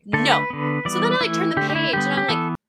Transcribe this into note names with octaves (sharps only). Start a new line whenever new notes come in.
D3 A3 A4
B4
D3 B3
E3 G3 B3 D5
E3 A3 E4
D3 A3 G4
G4
E4
D3 G3 B3 G4
G4
E3 B3 A4